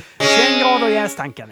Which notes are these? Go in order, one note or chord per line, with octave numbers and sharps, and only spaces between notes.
G#3 C#4